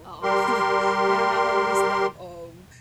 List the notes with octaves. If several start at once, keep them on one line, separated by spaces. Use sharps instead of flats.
G3 G4 A#4 C6